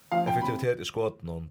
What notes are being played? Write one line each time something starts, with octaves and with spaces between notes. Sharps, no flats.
F3 F5
G5
C3 B5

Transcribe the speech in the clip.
effektivitet i skotten.